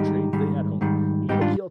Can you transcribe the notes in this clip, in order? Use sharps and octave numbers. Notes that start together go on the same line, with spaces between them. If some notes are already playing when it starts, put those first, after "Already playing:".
Already playing: G#2 D#3 G3 D#4 G4
G#2 D#3 G3
G#2 D#3 G3
G#2 D#3 G3 D#4 G4
D4 F4